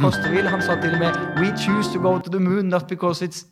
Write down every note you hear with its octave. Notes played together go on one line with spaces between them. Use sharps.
G2 G6
G3 A6
G6
F4 A6
G2 G6
D3 A6
G6
F3 A6
D4 D6 G6
F4
D3 F6 A6
A3
C4 C6 F6
F4
C3